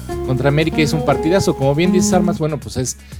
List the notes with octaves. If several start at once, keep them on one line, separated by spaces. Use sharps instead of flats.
F4
A#3
B3
G#4
G#3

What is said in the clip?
contra América es un partidazo. Como bien dices, Armas, bueno, pues es